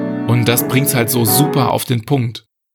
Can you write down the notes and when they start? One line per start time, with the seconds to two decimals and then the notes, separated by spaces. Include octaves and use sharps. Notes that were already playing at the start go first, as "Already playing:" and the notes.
Already playing: B2 F#3 A3 D4
0.56 C#3 E3 A3
1.26 C#3 F#3 B3 F#4
1.44 G#4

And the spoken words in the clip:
Und das bringt's halt so super auf den Punkt.